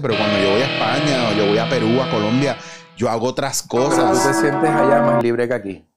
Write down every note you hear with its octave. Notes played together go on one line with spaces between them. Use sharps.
E3 D#5
E3
F#3
F#3
E4
A2
F#3
A#3
D5
A#3
F4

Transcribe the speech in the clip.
pero cuando yo voy a España o yo voy a Perú, a Colombia, yo hago otras cosas. Pero tú te sientes allá más libre que aquí.